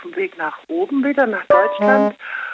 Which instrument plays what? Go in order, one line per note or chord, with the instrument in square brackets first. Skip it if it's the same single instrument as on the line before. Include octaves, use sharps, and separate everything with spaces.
[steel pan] D5 B5
[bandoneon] G#3